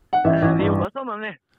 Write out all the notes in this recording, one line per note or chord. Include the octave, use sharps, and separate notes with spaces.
F#5
A1 E5
A1
G2